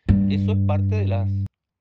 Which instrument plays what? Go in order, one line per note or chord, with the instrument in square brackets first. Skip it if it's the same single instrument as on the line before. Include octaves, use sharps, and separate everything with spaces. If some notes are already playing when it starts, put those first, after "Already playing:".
[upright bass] G2